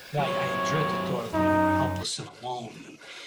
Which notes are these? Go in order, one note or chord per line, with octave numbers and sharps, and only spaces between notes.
F#3 G4 C5 C#5
F#2 D#4